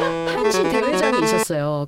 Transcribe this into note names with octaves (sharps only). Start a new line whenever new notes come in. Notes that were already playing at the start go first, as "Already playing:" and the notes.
Already playing: E3
B3
A3
F#3
E3
A3
B3
F#3
A3
B3
A3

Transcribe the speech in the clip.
한시 대회장이 있었어요.